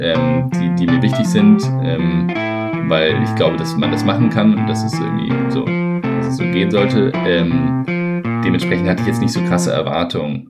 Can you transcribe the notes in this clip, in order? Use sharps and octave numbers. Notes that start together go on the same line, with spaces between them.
C3 C5
F3
C3 D5
E5
F3
G4
C3
F3
F4
A2 E4
E3
A2
E3
A2 D4
E3
A2
E3
C3 A#3
F3
C3 A3
F3
C3 C4
F3 E4
C3
F3
A#2
F3
A#2
F3